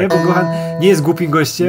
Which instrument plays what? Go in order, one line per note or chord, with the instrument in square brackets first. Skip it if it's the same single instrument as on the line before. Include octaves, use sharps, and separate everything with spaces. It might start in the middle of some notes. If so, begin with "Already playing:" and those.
[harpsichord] E3